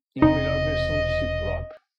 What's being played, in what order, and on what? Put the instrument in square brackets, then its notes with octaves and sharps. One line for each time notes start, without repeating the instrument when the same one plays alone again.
[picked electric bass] E1 C3 C4 [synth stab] D#4 [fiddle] D#5